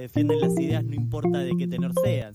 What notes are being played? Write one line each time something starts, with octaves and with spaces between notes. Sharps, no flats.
A#2 D4
A#4
F3 G4
E4
A#2
A#2
F3 F4
F3
F3
C5
A#2